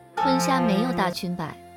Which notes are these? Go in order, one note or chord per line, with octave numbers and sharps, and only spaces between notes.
F3 A4 G#5 F6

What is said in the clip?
婚纱没有大裙摆，